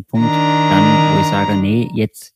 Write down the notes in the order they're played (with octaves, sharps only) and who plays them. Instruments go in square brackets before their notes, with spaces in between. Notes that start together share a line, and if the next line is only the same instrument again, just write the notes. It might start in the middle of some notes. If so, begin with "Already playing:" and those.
[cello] D#3 D4 [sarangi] A#5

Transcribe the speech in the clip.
Punkt dann, wo ich sage, nee, jetzt,